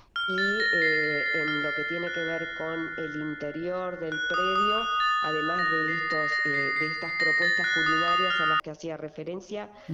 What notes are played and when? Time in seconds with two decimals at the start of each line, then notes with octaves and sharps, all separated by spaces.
0.16 F6
0.38 A6
0.60 A#6
0.82 C7
1.04 A#6
1.26 A6
1.48 F6
2.07 F#6
4.12 F#6
4.34 D#6
4.56 D#6
4.78 F#6
5.00 A6
5.59 A#6
5.88 C7
6.10 A#6
6.32 A#6
6.54 C7
6.76 C7
7.20 A#6
7.42 A6
7.64 F#6
7.86 D#6
8.08 D#6
8.30 F6